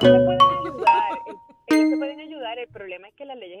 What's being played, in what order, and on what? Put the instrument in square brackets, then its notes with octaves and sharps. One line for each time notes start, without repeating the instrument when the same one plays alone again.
[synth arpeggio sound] D2 B2 B3 [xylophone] C#5 F#7
[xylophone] C#6
A#5
[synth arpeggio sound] D#4 C7